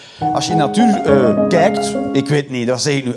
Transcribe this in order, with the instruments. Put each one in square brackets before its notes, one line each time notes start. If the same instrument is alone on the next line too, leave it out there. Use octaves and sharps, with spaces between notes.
[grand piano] D#3 F#5
G#3 F#5
C#4 F#5
F5
G#2 C#5
D#5
C#3 D#5
F5
G#3
F5
C#4